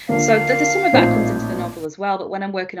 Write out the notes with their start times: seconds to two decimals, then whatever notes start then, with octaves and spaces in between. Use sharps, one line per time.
0.08 D#2 D3 F3 A#3 F5
0.93 A#1 A2 F3 C4 D#4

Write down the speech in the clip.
so there's some of that comes into the novel as well but when i'm working